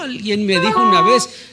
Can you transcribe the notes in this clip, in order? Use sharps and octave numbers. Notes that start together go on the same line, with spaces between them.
C5
A4
F#4